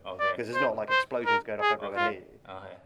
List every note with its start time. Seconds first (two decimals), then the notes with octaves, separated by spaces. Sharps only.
0.20 D5
0.54 C5
0.90 C5
1.26 A#4
1.61 G#4
1.96 F4